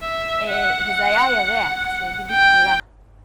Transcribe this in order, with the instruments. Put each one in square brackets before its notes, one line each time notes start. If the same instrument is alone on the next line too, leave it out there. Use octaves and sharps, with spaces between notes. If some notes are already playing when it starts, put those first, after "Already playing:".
Already playing: [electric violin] E5
F#5
G5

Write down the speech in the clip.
אה, וזה היה הירח שבדיוק עלה.